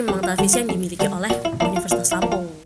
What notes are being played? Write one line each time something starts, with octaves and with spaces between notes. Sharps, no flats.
F2 G4
F4
D3 G3 F#4
F4
F2
D3 G3 F#4
A#2 F#4
E4
F3 A#3 D4 E4
F4
A#2 F4
E4
F3 A#3 D4
F4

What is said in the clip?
memang televisi yang dimiliki oleh Universitas Lampung